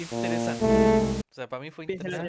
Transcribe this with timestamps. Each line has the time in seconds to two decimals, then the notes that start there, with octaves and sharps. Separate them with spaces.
0.12 A#2
0.61 C2 G#3 A3